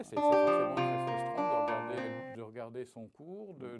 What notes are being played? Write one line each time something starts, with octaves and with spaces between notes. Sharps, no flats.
D4
G4
F3
C3 F4
A#3
D4
A#2
C4